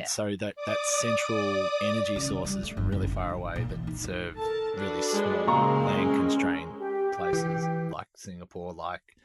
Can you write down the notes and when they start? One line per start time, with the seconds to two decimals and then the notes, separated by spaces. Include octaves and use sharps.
0.55 D5 D6 D#6
2.16 C#3
2.31 A#1
2.44 G3
2.63 A3
2.77 G1
2.92 F#1
3.12 D3
3.30 G#1
3.56 A#2
3.69 E3
3.87 D#4
4.04 D2
4.37 A4 A#4 A5
4.75 D4 F#4 A4 B4
5.14 G#3
5.47 A#2 C#3 C4 A#4 A#5 C#6
5.91 C#4
6.80 G4
7.33 E3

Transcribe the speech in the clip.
and so that that central energy sources from really far away that serve really small land constrained places like Singapore, like